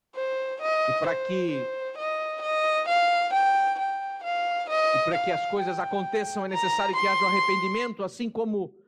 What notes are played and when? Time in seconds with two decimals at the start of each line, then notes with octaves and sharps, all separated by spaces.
0.16 C5
0.62 D#5
1.07 C5
1.52 C5
1.97 D#5
2.42 D#5
2.88 F5
3.34 G5
3.79 G5
4.24 F5
4.70 D#5
5.15 F5
5.60 G5
6.51 A#5
6.96 C6